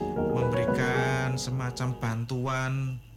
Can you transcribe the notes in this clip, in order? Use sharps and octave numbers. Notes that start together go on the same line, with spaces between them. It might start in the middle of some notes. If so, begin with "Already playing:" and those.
Already playing: E1 D#2 D#3 F#3 G#4
E1 D#2 D#3 F#3 A#4
G#4
B4
C#5
C#2 B2 F#3 B4
A#4
G#4